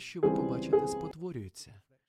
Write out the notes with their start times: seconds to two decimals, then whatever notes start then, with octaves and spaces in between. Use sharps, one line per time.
0.23 C#2 C#3 E3 G3 C4 G#4
0.73 G#4